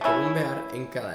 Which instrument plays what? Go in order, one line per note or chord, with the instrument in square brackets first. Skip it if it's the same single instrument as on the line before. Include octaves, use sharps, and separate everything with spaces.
[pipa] A3 C#4 E4